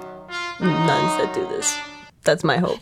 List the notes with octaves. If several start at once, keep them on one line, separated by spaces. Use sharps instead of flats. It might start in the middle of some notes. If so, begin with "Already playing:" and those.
Already playing: F#2 D#3 F#3
F4
F#2 D#3 F#3 D#4
D4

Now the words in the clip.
nuns that do this. That's my hope.